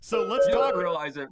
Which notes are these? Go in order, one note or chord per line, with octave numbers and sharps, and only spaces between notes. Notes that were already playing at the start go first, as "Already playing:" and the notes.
A#4
C#5
A#4
B4